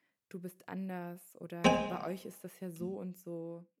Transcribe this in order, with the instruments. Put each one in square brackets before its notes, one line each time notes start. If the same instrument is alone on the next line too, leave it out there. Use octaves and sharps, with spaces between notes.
[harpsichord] G#3 C4 G5 G#5